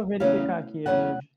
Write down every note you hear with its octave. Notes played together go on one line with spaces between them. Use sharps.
E2 C#3 F#3 A3 C#4 F5
E2 C#3 F#3 A3 C#4 F#5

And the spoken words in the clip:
eu verificar aqui, Edward.